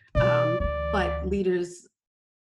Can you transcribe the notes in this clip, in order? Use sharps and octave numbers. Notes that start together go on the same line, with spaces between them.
B2 G#3 D5
D2 E3 D5